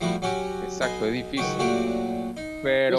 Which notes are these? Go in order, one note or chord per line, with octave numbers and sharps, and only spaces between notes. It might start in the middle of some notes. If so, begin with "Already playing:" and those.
F3 G3 A3 E4 F#4
F#3 C#4 F#4 G4
B1 B4 D#5 G#5 C6
C#2 D#3 F#3 B4 C#5 G5
A#2 F#3 A3 D4 F#4 G4
D#4